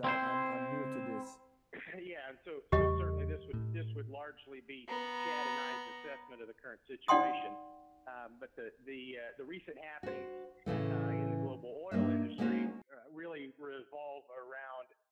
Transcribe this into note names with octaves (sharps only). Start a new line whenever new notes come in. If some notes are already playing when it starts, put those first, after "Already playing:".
C4 E4 C5
E2 C#3 G3 G4 D#5
A2
B3 A#5
D#4 D5 F#5 G5 C6 D#6
F#4 C5
A2 C#3 E3 A3
G2 A#3 D#4 E5
G#3 A#3 C#4 D#4 F#4 C5